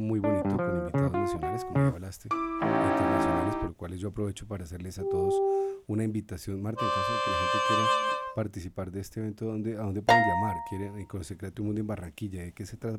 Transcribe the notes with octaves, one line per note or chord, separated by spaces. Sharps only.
D4
G2
F3
C#3
F4
F#4
C#3
E4 D6
A1 C#4 D#4 G4
G4
C5 D5
F5 A#5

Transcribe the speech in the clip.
muy bonito con invitados nacionales, como ya hablaste, e internacionales, por los cuales yo aprovecho para hacerles a todos una invitación, Marta, en caso de que la gente quiera participar de este evento, ¿dónde, ¿a dónde pueden llamar? ¿Quieren conocer Creativo Mundo en Barranquilla? ¿De qué se trata?